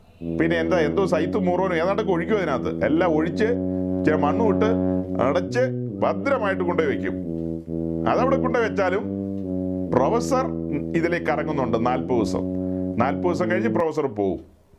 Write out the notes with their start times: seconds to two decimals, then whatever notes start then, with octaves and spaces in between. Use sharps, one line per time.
0.21 E2
1.10 F#2
1.54 E2
2.41 E2
3.29 F#2
5.04 F#2
5.48 B2
5.91 G2
6.36 F#2
7.23 E2
7.67 E2
8.12 E2
8.55 F#2
8.99 G2
9.43 F#2
9.87 E2
11.18 E2
12.06 F#2
12.94 F#2
13.38 A2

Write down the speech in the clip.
പിന്നെ എന്താ എന്തോ സൈത്തും മുറോനും ഏതാണ്ടൊക്കെ ഒഴിക്കും അതിനകത്ത്. എല്ലാം ഒഴിച്ച് ചില മണ്ണും ഇട്ട് അടച്ച് ഭദ്രമായിട്ട് കൊണ്ടുപോയി വയ്ക്കും അതവിടെ കൊണ്ടുപോയി വെച്ചാലും പ്രൊഫസർ ഇതിലേക്ക് ഇറങ്ങുന്നുണ്ട് നാൽപ്പത് ദിവസം. നാൽപ്പത് ദിവസം കഴിഞ്ഞ് പ്രൊഫസർ പോകും.